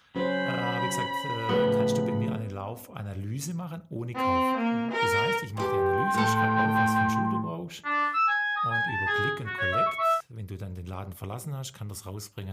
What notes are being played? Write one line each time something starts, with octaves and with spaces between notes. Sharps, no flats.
F#3 C#4 C5 B5
A2 C#3 F3 B3
C4
A#3
A#4
E2 G4 G5 C6
A2 A4
D4
E6
G#5
D#6
G#5
A5
G#4
F#4
C#5
E5
C#6
E5